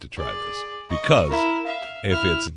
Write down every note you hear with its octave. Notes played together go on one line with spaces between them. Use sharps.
G#4 D5
D#5 C#6
E4 A#4
E5 F5
E4 F6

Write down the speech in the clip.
to try this because if it's